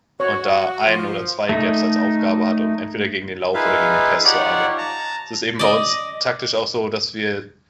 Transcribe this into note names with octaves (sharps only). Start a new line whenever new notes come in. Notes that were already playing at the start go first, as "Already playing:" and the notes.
F#4 C#5
F3
A3 D#4
D#4 F4 G#4 B4 E5 F5
D#4 F4 G4 C#5 D5 F#5
A5 A#5
D5 D#5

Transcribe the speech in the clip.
und da ein oder zwei Gaps als Aufgabe hat, um entweder gegen den Lauf oder gegen den Pass zu arbeiten. Es ist eben bei uns taktisch auch so, dass wir